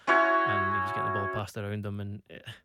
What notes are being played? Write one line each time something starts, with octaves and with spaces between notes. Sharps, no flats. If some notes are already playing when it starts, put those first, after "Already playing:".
C#4 E4 F#4 C#5